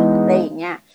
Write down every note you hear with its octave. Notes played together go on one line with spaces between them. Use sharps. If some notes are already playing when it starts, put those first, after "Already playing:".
Already playing: E3 G#3 B3 D#4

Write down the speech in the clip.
อะไรอย่างเงี้ย